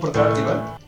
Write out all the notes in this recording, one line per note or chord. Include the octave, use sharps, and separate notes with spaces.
A2 E3 A3 E4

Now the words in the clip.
por cada tiro, eh?